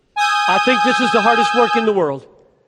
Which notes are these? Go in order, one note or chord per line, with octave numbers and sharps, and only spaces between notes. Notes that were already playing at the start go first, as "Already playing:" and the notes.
G#5 D#6 E6 G6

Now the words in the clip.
I think this is the hardest work in the world.